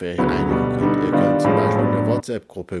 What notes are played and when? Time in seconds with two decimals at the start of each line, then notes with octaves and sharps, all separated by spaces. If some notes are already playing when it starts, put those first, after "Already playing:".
0.18 D2 C#3 F#3 B3 E4
0.49 B2 G3 B3
0.81 D3 G3 B3 D#4
1.12 D#3 G3 B3 D4 F4
1.45 A2 F3 G#3 C#4
1.76 A2 F#3 B3 D4